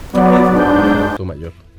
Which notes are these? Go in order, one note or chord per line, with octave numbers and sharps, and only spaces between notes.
F#3 B3 D5
G#2 D4 G6